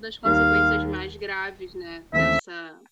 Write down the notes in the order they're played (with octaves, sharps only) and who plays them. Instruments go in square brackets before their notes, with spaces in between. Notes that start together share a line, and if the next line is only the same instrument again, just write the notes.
[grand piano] D#2 D#3 G3 [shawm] F5
[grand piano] D#2 C#3 E3 A3 C4 [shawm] E5